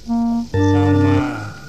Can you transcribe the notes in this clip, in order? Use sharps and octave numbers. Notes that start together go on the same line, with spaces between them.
A#3
G2 D4 A#4 A5